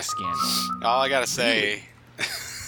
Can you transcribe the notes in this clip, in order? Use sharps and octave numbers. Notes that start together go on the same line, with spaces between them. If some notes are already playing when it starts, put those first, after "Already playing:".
G#2 D#6
C#6
D#6
F#3 B3 E6
D#6
E2 E6
D#6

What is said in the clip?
scandal. All I gotta say,